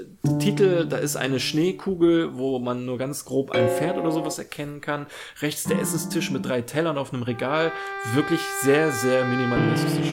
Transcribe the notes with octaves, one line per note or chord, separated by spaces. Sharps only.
D3 D4
F3 C#4 F#4 C5
E3 F#3 G3 D4 F4
G4
D3 E3